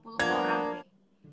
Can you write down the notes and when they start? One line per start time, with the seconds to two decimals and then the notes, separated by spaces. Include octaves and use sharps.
0.20 F3 A#3 B3 D4 G#6